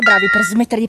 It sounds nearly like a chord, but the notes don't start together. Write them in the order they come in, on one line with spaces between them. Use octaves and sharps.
B6 F6 A#6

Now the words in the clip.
bravi per smettere di